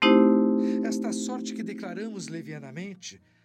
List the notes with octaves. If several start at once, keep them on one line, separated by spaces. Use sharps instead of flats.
A3 C4 D#4 E4 G4 C5